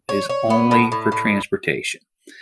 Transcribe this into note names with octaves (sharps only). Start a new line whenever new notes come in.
C#5
C#5
B3
A2
A2
A2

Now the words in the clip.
is only for transportation